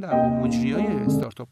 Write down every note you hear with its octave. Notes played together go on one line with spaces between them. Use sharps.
D#2 D#5 G5
D#2
G#3
D3